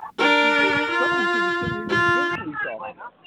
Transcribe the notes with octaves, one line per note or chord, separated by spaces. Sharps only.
D4 A#4
F4
F4